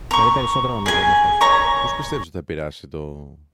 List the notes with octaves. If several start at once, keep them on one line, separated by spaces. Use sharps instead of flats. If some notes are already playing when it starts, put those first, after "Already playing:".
A#5 C#6
G#4 G#5
C#5 A#5 C#6